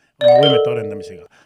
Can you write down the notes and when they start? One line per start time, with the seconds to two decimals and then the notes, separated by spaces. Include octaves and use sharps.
0.21 D5
0.28 F#5
0.36 D#5
0.43 A#4
0.50 A4